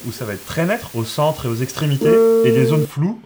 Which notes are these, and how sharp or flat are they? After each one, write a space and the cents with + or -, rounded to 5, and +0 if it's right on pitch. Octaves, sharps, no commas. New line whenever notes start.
A#3 -45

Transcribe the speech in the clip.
où ça va être très net, au centre et aux extrémités, et des zones floues,